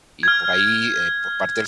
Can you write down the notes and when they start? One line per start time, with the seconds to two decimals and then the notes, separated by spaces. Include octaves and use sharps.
0.23 F6 G#6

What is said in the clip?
Y por ahí, por parte del